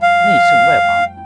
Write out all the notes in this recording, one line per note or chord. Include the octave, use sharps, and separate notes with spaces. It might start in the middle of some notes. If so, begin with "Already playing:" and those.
F5